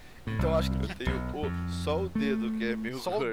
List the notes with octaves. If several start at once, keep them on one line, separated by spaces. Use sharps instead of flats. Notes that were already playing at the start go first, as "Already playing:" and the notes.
A2
C2
B1
F2
A3